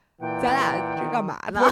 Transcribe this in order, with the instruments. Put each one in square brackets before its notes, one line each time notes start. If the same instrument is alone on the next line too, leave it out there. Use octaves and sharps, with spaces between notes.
[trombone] A#2 [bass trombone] E3 [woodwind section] D5 F#5 G5
[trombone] D#3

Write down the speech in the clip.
咱俩这干嘛呢我？